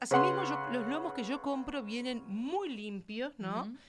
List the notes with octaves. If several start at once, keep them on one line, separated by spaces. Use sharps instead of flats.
C#3 B4 F#5 C6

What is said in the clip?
Asimismo, yo, los lomos que yo compro vienen muy limpios, ¿no?